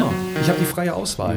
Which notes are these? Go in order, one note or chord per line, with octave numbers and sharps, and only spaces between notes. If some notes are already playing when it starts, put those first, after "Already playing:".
Already playing: F#3
F#3
D#3